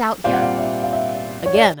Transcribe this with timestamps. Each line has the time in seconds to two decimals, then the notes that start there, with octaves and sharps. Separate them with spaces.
0.24 A#2 G3 C4 F4 F5
0.33 F#5
0.42 F5
0.58 E5
0.83 F5
0.93 E5
1.46 C#5
1.54 D5